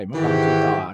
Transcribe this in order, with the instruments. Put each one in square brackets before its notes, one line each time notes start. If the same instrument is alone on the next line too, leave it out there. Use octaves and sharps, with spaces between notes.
[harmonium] G#2 [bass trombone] D#3 [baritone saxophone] E3 [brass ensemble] E4 F#4 G4